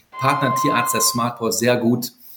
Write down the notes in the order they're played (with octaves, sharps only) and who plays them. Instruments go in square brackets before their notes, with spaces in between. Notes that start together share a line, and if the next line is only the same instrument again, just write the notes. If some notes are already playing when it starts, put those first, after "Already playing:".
[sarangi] C6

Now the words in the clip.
Partner Tierarzt der SmartPort sehr gut